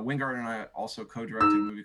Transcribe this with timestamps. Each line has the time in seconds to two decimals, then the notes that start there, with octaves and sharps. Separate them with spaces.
1.41 D#4 E6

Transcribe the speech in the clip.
Wingard and I also co-directed a movie